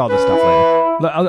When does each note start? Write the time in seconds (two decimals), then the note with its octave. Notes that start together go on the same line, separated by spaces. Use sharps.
0.09 C#4 B4
0.32 E4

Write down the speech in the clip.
all this stuff later. I'll,